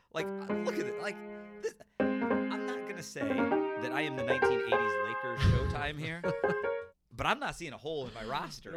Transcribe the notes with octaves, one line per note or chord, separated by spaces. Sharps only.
G3
F3 G#3
G#3 C4
A#3
G#3 C4
C#4
C4
A#3 C#4
D#4 G4
C#5
C5
G4 A#4
G#4 C5
A#4 C#5
G#4 C5
A#4 C#5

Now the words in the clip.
Like, uh, look at it. Like, this, I'm not going to say that I am the 1980s Lakers Showtime here, but I'm not seeing a hole in my roster.